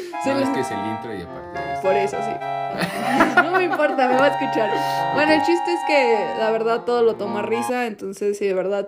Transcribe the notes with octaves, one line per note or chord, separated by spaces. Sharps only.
E4 F5 G#5
A#3 E5 G5
A#3
C3
F3
C#3 C#5 F5
C#3 F5 G#5
C#3 E5 G5
C#3 E5 G5
G3
C#3
C#3
C4
C4
G#5
C#3 G5 A#5
C#3
C#3
E3
C#4
C#4
C#4
A#3
E3
F3
A#2
A#3
A#3 G#5 C6